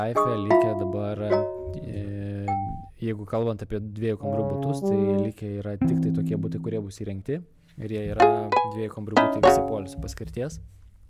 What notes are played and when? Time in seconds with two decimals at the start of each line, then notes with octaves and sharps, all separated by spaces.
0.15 D4 G#4 D#5 C#6 D#6
0.50 E4 F4 E5 F5 A#5 B5
1.30 F#4 C#5 D#5 A#5
2.48 G5
4.21 C#3
4.81 G3
5.82 E3 C4
8.20 F4 G#4
8.52 B4 G#5
9.17 C#4 D#4 E4
9.43 C#3 F#4 C#5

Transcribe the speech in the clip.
likę dabar, e, jeigu kalbant apie dviejų kambarių būtus, tai likę yra tik tai tokie būtai, kurie bus įrengti. Ir jie yra dviejų kambarių būtai visi polisio paskirties.